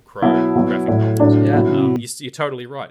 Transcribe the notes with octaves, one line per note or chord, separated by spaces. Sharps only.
B2 F#3 E4
B2 F#3
A2 F#3
A2 F#3 D4
B2 F#3 E4